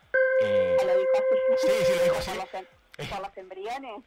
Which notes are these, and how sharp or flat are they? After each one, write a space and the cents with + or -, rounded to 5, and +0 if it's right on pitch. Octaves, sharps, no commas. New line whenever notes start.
C5 -5